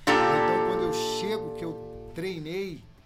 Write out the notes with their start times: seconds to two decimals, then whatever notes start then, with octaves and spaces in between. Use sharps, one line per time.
0.07 A#2 D4 G4 A4 A#5